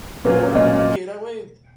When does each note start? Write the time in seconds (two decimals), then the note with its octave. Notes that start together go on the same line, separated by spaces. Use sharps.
0.25 A#2 F#3 A#3 C#4 F4 B4
0.55 A#2 F#3 A#3 C#4 F4 D#5